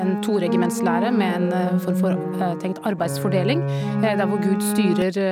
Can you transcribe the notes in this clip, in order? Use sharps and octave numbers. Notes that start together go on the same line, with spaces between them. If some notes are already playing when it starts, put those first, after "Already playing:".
Already playing: G#3
A#3
A#3
G#3
F3
F#3
F#3
D#3
C#3
G#3